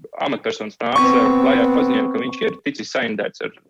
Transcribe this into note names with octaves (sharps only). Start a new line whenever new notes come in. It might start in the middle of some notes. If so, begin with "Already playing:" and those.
B3 C4 C#6